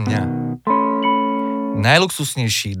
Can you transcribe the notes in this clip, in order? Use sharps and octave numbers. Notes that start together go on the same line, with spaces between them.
B2 D#3
A3 C#4 B5 C6
B5 C#7 F#7